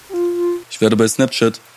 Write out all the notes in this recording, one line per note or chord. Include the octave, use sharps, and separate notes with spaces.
G4
F4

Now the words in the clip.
Ich werde bei Snapchat